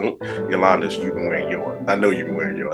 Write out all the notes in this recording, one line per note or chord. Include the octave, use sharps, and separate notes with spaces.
A2 B4
A4
G3 B4
A2
G3
G3 A4
F2 B4
G3 C5
D5
G3 E5
D5
G3
B2
B2
B2
G3 B4
G3
G3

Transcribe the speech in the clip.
mm, Yolanda, you've been wearing yours. I know you've been wearing yours.